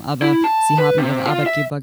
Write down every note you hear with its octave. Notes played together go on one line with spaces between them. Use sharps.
E4
A5
B4
C3
F4
E5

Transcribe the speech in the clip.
aber Sie haben Ihre Arbeitgeber